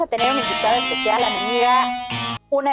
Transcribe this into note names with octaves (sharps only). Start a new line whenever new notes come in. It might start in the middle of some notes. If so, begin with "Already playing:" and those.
A3
A#3 D#4
C4
B3
A#2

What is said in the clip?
a tener una invitada especial, a mi amiga, una